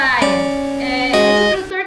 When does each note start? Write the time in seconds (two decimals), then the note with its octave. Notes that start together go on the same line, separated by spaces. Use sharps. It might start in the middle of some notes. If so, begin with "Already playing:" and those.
0.22 C#4 D5
1.14 G#3 F#4 D#5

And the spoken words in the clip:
área? é, esse produtor